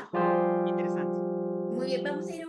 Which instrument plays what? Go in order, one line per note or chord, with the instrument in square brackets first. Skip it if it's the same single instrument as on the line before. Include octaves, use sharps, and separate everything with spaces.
[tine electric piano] F3 G3 F4 G4 G#4 C5